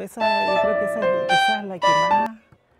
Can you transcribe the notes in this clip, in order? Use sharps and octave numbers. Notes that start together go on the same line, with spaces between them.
E5 A5
D5
E5
D5
D5
C5
G5
D5 B5
A5